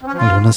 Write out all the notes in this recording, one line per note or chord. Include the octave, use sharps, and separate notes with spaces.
C4
C#4
F3
F4